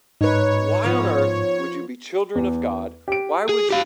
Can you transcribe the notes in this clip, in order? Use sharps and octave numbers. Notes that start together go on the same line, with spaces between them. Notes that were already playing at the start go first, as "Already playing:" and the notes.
G#2 D#4 B4 C#5
F3 B3 F5
E2
G4 D7
G#4
G4 F5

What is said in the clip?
why on earth would you be children of God? Why would you